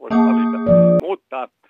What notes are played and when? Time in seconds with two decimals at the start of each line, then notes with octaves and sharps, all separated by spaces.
0.10 A#3 G#4 D#6
0.67 F3 D5